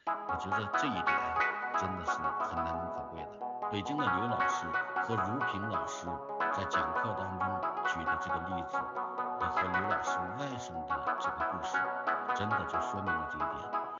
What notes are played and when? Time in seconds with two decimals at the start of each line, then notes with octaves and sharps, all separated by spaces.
0.07 G#3 E4 G#4
0.29 B2 C#4
0.51 G#3 C#4
0.73 B2 B3 E4
0.96 G#3
1.07 C#4 F#4
1.17 B2
1.36 G#4
1.40 G#3 F#4 B4
1.62 B2
1.74 E4 G#4
1.84 G#3
2.07 B2 C#4 F#4
2.24 C#4 F#4
2.29 G#3
2.40 B3 E4
2.51 B2
2.57 B3 E4
2.74 G#3
2.95 B2
3.18 G#3
3.41 B2
3.62 G#3
3.85 B2
3.98 B3
4.07 F#3 C#4
4.29 B2
4.40 C#4 F#4
4.52 F#3
4.74 B2 F#4 B4
4.96 F#3 C#4 F#4
5.11 B4
5.18 B2 E4 G#4
5.40 G#3 F#4 B4
5.63 C#3
5.73 E4 G#4
5.85 G#3
6.07 C#3
6.29 G#3
6.40 B3 E4
6.52 C#3
6.73 F#3 B3 E4
6.95 B2 B3
7.17 F#3
7.40 B2 C#4
7.63 F#3 E4 G#4
7.77 G#4
7.85 B2 F#4 B4
8.06 F#3 C#4 F#4
8.29 B2 C#4
8.51 F#3
8.73 B2 C#4
8.95 F#3 B3
9.18 B2 B3
9.41 F#3 B3
9.56 E4 G#4
9.63 B2
9.74 F#4 B4
9.84 F#3
9.90 B3 E4
10.07 B2 C#4
10.28 F#3
10.51 B2
10.74 F#3
10.90 C#4 F#4
10.95 B2
11.07 B3 E4
11.18 F#3
11.24 C#4
11.40 B2 B3 E4
11.63 F#3
11.74 C#4 F#4
11.85 B2
12.07 G#3 B3 E4
12.28 B2 B3
12.51 G#3 C#4
12.74 B2 E4 G#4
12.96 G#3
13.07 F#4 B4
13.18 B2
13.40 G#3 E4 G#4
13.63 B2
13.73 E4 G#4